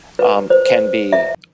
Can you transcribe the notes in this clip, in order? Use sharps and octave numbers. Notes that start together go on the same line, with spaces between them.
B4
C5
E5